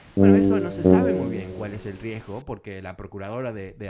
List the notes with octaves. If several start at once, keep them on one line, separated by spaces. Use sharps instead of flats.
G2
F#2